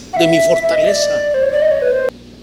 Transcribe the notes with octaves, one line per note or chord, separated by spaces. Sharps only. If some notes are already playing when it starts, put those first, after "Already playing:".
F#5
E5
E5
D#5
D5
C5
C#5
D5
D#5
C#5
B4
C5